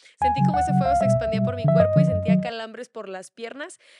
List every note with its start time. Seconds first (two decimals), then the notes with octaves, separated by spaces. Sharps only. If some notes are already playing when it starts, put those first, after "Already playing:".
0.21 D#2 G#5
0.38 C#3 F#3
0.54 D#2 F#5
0.69 C#3 F#3
0.85 C2 F5
1.01 B2 G3 E5
1.16 C2
1.33 B2 G3
1.48 G2
1.64 D3 F3 E5
1.80 G2 D#5
1.96 D3 F3
2.12 F#2
2.28 D#3 F#3